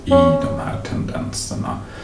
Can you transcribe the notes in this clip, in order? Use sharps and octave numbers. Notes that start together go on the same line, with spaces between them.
C#4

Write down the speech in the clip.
i de här tendenserna